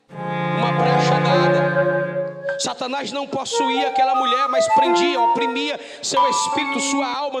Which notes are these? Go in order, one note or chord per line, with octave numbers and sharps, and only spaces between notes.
D3 F3 G#3
B4 F5 F#5
F4 C#5 G6
C#5
A#4
G5
G5
D#6
E5
A5
F4
A#5
A#4
A5 B5 D6
C#4 C#6 C#7